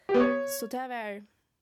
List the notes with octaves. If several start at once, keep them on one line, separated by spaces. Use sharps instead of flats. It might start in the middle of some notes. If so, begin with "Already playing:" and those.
G4
B3
C#5